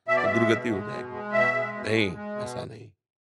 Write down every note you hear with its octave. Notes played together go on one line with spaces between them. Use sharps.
B2 E5
D5
G#3 E5
B2
G#3
B2
G#3
B2 E5
G#3
B2
G#3
G#3
B2